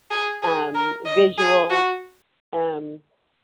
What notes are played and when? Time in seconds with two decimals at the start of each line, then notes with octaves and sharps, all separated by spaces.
0.11 G#4
0.43 G#4
0.75 A#4
1.06 D#5
1.38 G#4
1.70 F#4